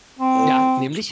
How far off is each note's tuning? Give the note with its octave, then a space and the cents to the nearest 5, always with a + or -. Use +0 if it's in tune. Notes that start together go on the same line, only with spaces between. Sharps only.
C4 -10